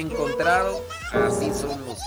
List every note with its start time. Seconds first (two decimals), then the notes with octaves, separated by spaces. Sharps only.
0.11 A#3 B4
1.14 B1 F2 A#2 G3 G#4 D#5